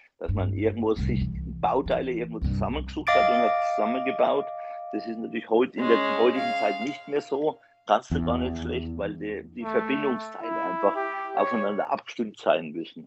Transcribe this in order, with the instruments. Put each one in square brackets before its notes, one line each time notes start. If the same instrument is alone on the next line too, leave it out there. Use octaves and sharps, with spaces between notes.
[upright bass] G2
D1 C2
E3
E3
C2 G2
[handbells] D#5 F5 D6 A6 D7
[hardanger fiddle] G#3 C#4
F5
[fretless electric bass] E2
[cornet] A3
E4
G4
C#5